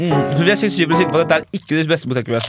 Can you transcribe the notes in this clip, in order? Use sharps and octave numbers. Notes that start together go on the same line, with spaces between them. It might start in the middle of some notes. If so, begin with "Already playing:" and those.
C#3 G#3 C#4 F#4 G#4 G#5
G#2 D#3 A#3 E4 B4 B5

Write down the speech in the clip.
Mm. Så vi er 67 sikre på at dette er ikke det beste potetgullene vi har